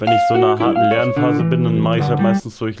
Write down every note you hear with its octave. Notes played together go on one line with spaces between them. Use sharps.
F5
F#4
E4
F5
C#5
D3
E3
D3
G3